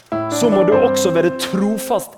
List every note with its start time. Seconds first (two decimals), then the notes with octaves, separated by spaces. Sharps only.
0.12 A2 E4
0.32 D4
0.41 E3
0.52 D4 D5
0.72 G2 C4 C5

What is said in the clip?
så må du også være trofast